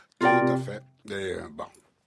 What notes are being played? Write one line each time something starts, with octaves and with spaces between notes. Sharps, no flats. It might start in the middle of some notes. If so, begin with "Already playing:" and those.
C3 F4 A#4 D5 G5
C3